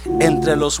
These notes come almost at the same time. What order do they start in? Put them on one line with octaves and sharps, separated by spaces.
F#4 F4 C#3 A3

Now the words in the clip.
entre los